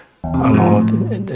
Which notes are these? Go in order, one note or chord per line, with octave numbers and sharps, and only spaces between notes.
E2
C3
C3
F3
A2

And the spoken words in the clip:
あの